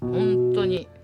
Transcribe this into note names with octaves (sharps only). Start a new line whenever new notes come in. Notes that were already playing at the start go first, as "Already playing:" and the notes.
B2